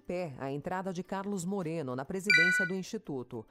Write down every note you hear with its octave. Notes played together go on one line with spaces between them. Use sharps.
F#6 B6 D7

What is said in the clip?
pé a entrada de Carlos Moreno na presidência do Instituto.